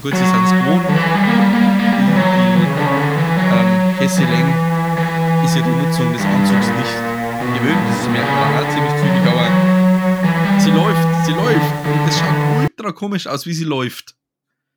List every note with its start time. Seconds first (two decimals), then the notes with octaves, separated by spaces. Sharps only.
0.13 F#3
0.88 D3
0.94 E3
1.15 G3
1.27 A#3
1.40 G3
1.53 A#3
1.66 G3
1.79 A#3
1.92 G3
2.08 E3
2.16 F#3
2.56 E3
2.66 C#3
2.77 D3
2.86 C#3
2.97 D3
3.17 E3
3.37 F#3
4.18 E3
4.98 E3
6.19 G2
6.50 G2
6.60 A#2
7.41 B2
7.54 A#2
7.68 G2
7.82 A#2
7.95 G2
8.03 B2
8.09 A#2
8.22 C#3
8.42 D3
8.63 D3
9.03 F#3
9.23 E3
9.43 F#3
10.24 E3
10.45 G3
10.65 E3
11.45 D3
11.85 D3
12.06 D3
12.17 E3
12.27 D3